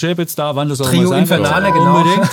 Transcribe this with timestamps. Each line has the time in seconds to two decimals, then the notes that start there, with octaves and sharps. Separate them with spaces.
1.51 G6
1.57 F#6
1.63 B5